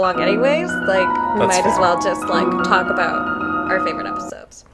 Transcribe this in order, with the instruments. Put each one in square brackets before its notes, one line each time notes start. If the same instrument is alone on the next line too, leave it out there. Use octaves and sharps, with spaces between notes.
[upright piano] D#6
F3 B3 D#4 F6
F#6
F6
B5
A#5
A#5
A#5
G#5
A#5
B5
C#6
D#6
F#3 B3 F4 C#6
D#6
F6
F6
F6
D#6
F6
F6
D#6
F6
D#6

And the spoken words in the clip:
long anyways like we That's might as well just like talk about our favorite episodes